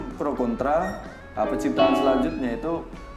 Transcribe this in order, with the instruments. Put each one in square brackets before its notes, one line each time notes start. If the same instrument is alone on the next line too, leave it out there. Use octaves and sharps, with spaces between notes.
[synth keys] D#4 G#4 D5
[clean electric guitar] C#4 F#4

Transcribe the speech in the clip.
pro kontra, nah, penciptaan selanjutnya itu